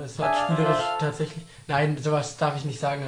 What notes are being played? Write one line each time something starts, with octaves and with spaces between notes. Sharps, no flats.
D4 G#4 E5 G#5
D5 F5
D4 F4 A4 C5 E5
C5 E5
A4 F5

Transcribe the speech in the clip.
Es hat spielerisch tatsächlich. Nein, sowas darf ich nicht sagen.